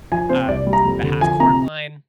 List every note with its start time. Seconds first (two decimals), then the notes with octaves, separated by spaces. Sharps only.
0.12 F3 G#5
0.29 C3 C5
0.48 C2 D5
0.67 G3
0.73 A#5
0.85 F2
1.03 D3
1.21 F3 G#5
1.40 C3 A#5